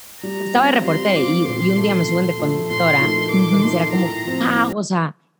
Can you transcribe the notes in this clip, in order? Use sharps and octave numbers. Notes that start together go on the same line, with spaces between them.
G3 A#5
C4 F4 C5
G3 C6
C4 F4 C5 D6
A#2 C6
F3 A3
A#2
F3 A3
A#2 C6
F3 A3 D#4 A#4
A#2 D6
F3 A3 D#4 A#4 C6
A2 A#5
F3 C4
A2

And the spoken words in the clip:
estaba de reportera y, y un día me suben de conductora. Entonces era como, wow, o sea,